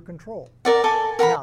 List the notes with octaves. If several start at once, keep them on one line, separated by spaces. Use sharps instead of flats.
A#4 D5 F#5
A4 G#5 D6
A#4 F#5 A#5 B5